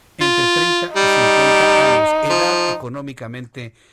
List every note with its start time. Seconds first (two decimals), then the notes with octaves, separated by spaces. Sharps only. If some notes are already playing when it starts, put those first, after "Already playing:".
0.21 F4
0.96 G3 D#4
2.30 F3